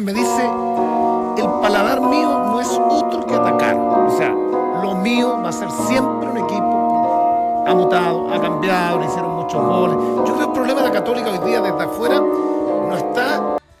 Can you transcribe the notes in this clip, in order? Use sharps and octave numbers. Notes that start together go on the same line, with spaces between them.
F#3 A#3 F4 B4
D#3 F#3 A#3
B3 D4 F4 A#4
B3 F4 B4 D#5
F#3 A#3 F4
A#2 F3 B3 D4
F3 G#3 D#4 F#4
B3 F4 G#4
A#3 D#4 A#4
A#2 G#3 D#4
A#3 F4 A#4
F3 A#3 D#4
F#3 D4 F#4
D#3 G#3 D4
F#3 B3 F4
A#2 G#3 D4 F#4
F3 B3 D#4
D3 F3 B3
D#3 F#3 D4
D#3 G#3 D4 F#4
D3 F3 G#3
D3 F3 G#3 D4